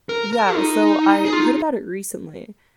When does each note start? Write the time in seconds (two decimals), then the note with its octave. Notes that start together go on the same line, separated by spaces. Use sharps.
0.09 A#4
0.33 A#4
0.56 D#4
1.25 G#4
1.33 F4
1.40 D#4